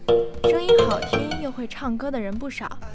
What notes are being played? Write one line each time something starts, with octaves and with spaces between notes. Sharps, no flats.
A#2
A#2
A#4
A2 C5
D#5
F#5
A2 G5
F#5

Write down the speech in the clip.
声音好听又会唱歌的人不少，